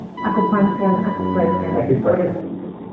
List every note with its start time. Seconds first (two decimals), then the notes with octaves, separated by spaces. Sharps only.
0.17 B5
1.16 F#2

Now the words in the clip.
acupuncture and acupressure. Acupressure.